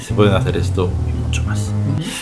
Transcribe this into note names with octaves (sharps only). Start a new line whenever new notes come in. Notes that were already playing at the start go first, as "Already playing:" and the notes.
A#2
C3
F#1
D#1
G#2
G#2